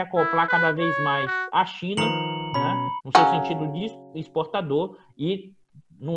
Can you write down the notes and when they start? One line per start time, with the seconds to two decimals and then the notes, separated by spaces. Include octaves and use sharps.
0.16 E4
0.48 B4
0.79 C#5
1.27 F#4
1.97 D#3 F3 B4 A#5 C#7 F#7
2.54 B2 C#4 B5
3.15 C#3 F#3 C#4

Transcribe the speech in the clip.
acoplar cada vez mais à China, né, no seu sentido de exportador, e não,